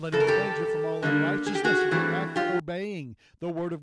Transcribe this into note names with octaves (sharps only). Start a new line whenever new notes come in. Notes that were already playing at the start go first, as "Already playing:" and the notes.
F#2 C#3 A4
A#4
G4 A4
D3 G3 A#3
G#4
G4
F#4 G#4
G2 E3 A3 C4
F4 G4